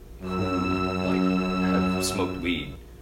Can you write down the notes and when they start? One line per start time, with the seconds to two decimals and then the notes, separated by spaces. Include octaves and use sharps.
0.19 F#2 E6